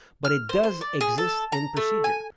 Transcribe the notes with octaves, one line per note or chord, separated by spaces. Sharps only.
F6
C5
C5
D5
G#4
A4
A#5
A3
G#5